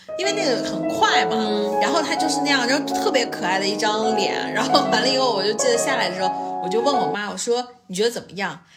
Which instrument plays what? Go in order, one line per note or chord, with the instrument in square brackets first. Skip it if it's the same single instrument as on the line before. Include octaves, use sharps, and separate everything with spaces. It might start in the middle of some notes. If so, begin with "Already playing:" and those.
[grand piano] D#5
[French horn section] D#3 A3 C4 D#4 [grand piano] E5
[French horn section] F#3 A3 C4 E4 A4 [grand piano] E5
[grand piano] F#5
[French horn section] F#3 A3 D#4 G#4 C#5
[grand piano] G#5
[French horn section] D#2 D#3 A3 C#4 E4 [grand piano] G#5
[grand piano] F#5
[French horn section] D#2 D#3 A3 C#4 F#4
[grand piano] F#5
[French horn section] E2 D#3 G#3 D#4
C#3 E3 C4 F#4 A4
[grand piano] F#5
G#5
[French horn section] D#2 D#3 A3 C4
[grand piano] F#5
E5
[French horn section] D#2 C#3 E3 G#3 C#4 [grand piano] D#5
[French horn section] D#3 F#3 A3 C#4 F#4 [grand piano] C#5
[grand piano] D#5
E5
[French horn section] F#3 C#4 F#4 [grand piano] G#5
[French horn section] C#3 F#3 C4 D#4 A4 [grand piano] G#5
[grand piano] F#5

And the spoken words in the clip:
因为那个很快嘛，嗯，然后她就是那样，然后特别可爱的一张脸，然后完了以后，我就记得下来的时候，我就问我妈，我说你觉得怎么样？